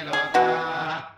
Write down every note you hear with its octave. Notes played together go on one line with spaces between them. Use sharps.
G#4
B2 F#4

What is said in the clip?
लोकाः।